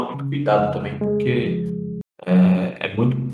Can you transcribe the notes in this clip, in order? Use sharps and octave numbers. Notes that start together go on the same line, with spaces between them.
C#3
F2
G#3
F3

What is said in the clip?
muito cuidado também, porque é, é, muito,